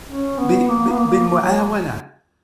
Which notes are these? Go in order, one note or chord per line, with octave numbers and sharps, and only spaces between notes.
C#4
B3
A#3
B3
A#3
A#3
F#3